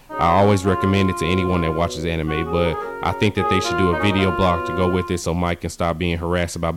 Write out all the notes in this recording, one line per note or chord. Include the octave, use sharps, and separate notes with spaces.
C#3 F#3 D#4
C#4
C#3 F#3 F4
F4
B2 F#3
B2 F#3
C#3 F#3 F#4
G#4
A#4
G#4
C#3 F#3 A#4
A#2 F#3 G#4
F4
A#2 F#3 D#4
C#4
D#4
F4
B2 F#3